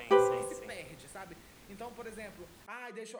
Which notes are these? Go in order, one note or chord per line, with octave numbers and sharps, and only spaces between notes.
G4 B4 C5